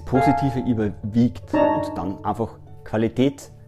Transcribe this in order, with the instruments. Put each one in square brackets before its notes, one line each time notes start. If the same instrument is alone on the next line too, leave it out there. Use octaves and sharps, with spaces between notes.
[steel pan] A4 F5 G#5
D4 D#4 C#5 A5 A#5